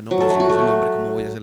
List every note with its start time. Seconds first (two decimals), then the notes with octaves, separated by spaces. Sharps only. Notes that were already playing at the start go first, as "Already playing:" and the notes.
0.11 F#3
0.21 A4
0.30 A3
0.40 F#4
0.49 A3